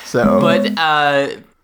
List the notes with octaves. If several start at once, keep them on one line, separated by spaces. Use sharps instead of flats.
G#3 A3 B3 C#5